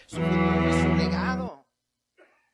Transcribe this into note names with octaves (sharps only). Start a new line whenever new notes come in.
E2 E3 F#3